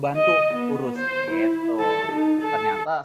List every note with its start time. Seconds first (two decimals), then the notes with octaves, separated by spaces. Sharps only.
0.16 D#5
0.54 B3
0.98 C5
1.31 E4
1.80 A4
2.12 D#4
2.41 A4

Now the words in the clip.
bantu urus gitu. Ternyata